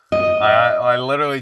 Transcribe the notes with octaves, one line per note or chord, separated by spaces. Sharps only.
D#5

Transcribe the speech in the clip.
I I literally